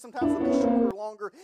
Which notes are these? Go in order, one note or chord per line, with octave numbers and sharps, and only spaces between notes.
D4 E4
B3 C#4
A#3 C4